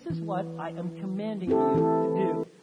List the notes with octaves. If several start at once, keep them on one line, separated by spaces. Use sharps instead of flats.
E3
C4 E4 G4 A4
E3 E4 A4